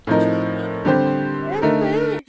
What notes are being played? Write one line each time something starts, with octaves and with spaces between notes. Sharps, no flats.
A2 F3 C4 D#4 A#4
D3 G3 C4 G4 C5
D3 A3 D#4 A#4